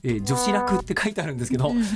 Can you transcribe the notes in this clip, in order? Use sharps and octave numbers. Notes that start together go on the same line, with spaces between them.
B3